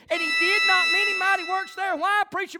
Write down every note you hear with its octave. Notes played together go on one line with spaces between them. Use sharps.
E6 B6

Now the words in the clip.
And he did not many mighty works there. Why, preacher?